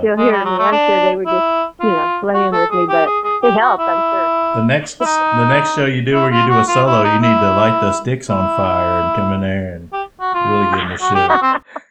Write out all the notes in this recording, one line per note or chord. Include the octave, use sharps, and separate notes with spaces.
G#3
G3
F#3
A3
D4
E4
F4
F#4
A4
G#4
G4
G#4
G#4
G4
F#4
E4
E4
D#4
E4
F4
F#4
F4
E4
D#4
E4
E4
G4
F#4
F4
F#4
G4
F#4
C4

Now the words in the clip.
still hear me. I'm sure they were just, you know, playing with me, but it helped, I'm sure. the next the next show you do where you do a solo, you need to light the sticks on fire and come in there and really get in the show.